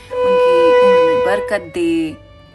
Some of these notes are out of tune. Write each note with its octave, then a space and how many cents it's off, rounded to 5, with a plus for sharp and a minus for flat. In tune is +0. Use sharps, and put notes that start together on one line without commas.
B4 +10